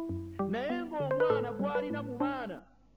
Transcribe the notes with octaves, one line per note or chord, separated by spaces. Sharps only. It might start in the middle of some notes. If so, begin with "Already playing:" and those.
Already playing: E4
F#2
G3 G4
B3
D3
C5
B4
A2 A4
G3
B4
A2
D4